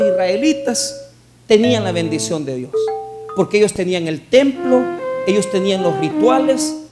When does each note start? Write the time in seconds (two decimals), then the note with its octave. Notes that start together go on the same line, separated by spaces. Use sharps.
0.01 C#5
1.64 A2 A3 E5
2.73 A4
2.88 G5
3.29 D#6
4.57 F4
5.02 C5
5.74 G4
6.15 D#4